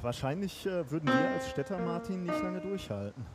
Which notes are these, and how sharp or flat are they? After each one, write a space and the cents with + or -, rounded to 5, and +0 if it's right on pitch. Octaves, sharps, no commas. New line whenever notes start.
C4 +5
A#3 -15
D#4 -25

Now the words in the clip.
wahrscheinlich äh, würden wir als Städter, Martin, nicht lange durchhalten.